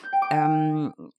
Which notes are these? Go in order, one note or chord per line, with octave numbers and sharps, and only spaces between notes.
G6
G5
D6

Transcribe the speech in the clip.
Ähm,